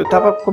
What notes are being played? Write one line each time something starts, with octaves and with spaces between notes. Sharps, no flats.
A#5
A4
D#5